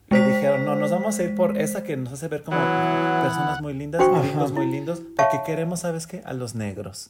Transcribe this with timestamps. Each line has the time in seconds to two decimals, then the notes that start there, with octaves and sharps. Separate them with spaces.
0.11 G#3 C5 B6
2.51 E3 F#3 B3 E4 F#5
3.99 D4 F#4 C5 G5 C#6
4.57 E4
5.19 C#5 E5 F5 A5 C#6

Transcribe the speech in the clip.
Y dijeron, no, nos vamos a ir por esa que nos hace ver como personas muy lindas, Ajá. gringos muy lindos, porque queremos, ¿sabes qué? A los negros.